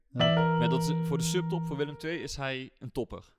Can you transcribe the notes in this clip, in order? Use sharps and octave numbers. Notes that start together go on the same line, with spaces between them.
E3 D5 E5 F#7
A#4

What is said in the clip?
Ja. Maar dat is, voor de subtop, voor Willem II, is hij een topper.